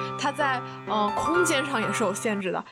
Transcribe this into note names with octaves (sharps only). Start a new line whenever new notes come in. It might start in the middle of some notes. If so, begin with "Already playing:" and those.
Already playing: C3 G3 D6
C3
G3
A5
C6
D6
C3 F6
C3